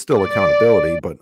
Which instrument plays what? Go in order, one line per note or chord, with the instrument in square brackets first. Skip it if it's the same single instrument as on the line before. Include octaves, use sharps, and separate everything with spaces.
[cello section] D5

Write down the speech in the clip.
still accountability, but